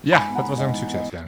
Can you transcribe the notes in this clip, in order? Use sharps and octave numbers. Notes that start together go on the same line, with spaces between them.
G#2 G#5 B5
B3
F#5 A#5
B3
G#2 D#5
E3
B3
D#5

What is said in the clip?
ja, dat was een succes. Ja.